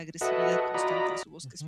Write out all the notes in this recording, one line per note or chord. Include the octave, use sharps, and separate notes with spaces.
F#4 A4 B4 D#5 E5 F#5
F4 F#4 D5 D#5 A#5 B5